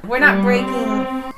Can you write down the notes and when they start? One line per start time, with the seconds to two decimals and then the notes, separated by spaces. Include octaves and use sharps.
0.21 G3
0.58 C4